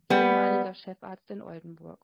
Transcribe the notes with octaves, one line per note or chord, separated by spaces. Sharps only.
G3 B3